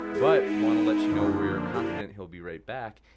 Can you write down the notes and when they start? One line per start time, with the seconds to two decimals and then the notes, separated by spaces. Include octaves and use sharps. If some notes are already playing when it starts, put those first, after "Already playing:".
Already playing: G#3 B3 E4
0.14 G#4
0.18 G4
0.47 D#4
1.10 F#2 D3 F3 A#3 D4
1.74 G4
1.79 E4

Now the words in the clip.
But want to let you know we're confident he'll be right back.